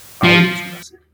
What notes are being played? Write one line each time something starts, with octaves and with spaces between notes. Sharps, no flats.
F3